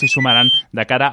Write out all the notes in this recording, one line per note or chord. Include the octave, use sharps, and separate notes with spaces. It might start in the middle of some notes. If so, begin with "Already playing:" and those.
D#7
E7
B6
G7